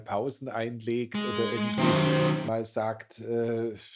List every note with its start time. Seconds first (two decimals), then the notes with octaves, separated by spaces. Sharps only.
1.15 G#3
1.78 F#2 C3 D#3 F#3 C4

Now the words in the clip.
Pausen einlegt oder irgendwie mal sagt, äh,